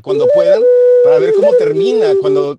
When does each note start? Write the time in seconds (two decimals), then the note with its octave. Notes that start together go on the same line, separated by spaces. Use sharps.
0.08 G4
0.14 A4
0.21 B4
0.29 D5
0.45 D5
0.54 A4
0.61 B4
1.19 G4
1.26 A4
1.34 G4
1.42 D5
1.50 B4
1.58 A4
1.74 G4
1.91 A4
2.07 G4
2.23 G4